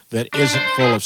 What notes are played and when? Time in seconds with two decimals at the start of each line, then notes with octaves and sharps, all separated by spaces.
0.34 D4
0.54 C5
0.81 E4 G#4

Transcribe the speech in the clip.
that isn't full of